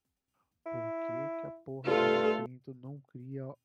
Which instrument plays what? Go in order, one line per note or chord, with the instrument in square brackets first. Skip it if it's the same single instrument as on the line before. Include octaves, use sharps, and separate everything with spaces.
[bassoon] E4
[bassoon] G2 [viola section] A3 F4 [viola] A4